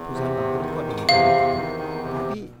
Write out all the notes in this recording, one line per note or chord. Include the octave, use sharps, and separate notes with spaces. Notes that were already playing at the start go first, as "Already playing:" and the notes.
Already playing: E2
C3
E2
D#3
E2
C3 F5
E2
D#3
E2
C3